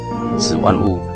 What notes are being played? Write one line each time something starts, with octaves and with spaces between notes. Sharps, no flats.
G#2 A#3
A#3
E3
G#3
G#2 G#3
G#3
E3
A#3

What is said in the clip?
此万物